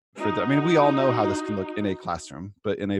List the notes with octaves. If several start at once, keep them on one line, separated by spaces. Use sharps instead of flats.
D#4 F#4